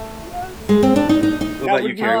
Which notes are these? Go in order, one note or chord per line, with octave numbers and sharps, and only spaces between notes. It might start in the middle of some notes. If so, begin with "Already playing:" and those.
Already playing: A3
G#3
C4
D4
D#4
D#4
D#4